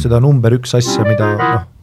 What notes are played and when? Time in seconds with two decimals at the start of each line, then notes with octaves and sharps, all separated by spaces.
0.84 G3 C4 C#4 E4 F4 G4
1.04 D5
1.20 D#4 F4 G#4
1.38 E4 F4 A#4 F#5 B5 D#6